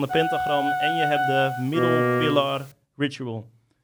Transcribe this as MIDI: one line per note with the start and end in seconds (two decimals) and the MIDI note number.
0.11 1.67 78
1.75 2.45 47
1.75 2.35 58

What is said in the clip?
de pentagram en je hebt de Middle Pillar Ritual.